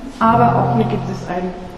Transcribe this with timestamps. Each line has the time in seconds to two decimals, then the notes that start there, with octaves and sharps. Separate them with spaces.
0.22 F2 C3 A#3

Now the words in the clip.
aber auch hier gibt es ein